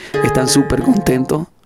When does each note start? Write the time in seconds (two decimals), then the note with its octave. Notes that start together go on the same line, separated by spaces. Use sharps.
0.14 D3 G#4
0.47 D3
0.81 F3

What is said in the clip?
están súper contentos.